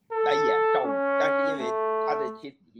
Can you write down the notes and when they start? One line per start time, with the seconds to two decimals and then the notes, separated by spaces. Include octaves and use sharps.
0.12 A4
0.85 C#4
1.60 A3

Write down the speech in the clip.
来演赵敏，但是因为他的其